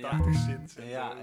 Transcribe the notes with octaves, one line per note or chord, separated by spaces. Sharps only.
D#3
E2
D#3
A#2